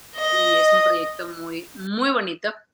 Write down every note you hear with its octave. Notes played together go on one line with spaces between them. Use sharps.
D#5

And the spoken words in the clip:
y es un proyecto muy, muy bonito.